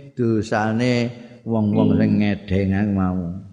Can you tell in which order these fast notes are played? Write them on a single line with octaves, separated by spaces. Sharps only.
E3 C4 A3 G#3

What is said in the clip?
dosane wong-wong sing ngedhengan mau